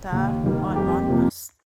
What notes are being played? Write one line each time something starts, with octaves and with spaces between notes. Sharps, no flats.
D#2
D#3 G3 A#3
F2 G4
C3 F3 A#3